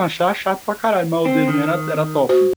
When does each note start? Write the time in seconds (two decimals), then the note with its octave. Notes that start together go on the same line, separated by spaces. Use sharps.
1.25 C4
1.48 D#3
2.29 F#4 C5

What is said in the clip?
Achava chato pra caralho, mas o desenho era, era top.